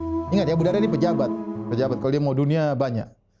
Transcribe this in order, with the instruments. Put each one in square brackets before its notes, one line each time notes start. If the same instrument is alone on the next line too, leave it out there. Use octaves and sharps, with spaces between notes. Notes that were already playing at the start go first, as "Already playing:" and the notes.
Already playing: [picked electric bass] E2 [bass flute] E4
[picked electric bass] C#3
A3
G#3
A2
[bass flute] C#4